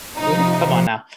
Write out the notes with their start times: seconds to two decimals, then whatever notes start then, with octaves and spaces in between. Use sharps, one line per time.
0.17 C3 F3 D#4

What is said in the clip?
Mhm. Come on now.